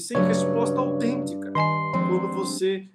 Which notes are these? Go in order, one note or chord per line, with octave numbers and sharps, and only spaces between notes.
G2 C#3 F#3 A3 C#5
D#3 D#5 G#5 C6 C7
F3 G#3 C4 D4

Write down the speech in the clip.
sem resposta autêntica. Quando você